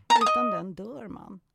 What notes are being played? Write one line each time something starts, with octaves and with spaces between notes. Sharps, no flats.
A#5
A5
D#6
D#5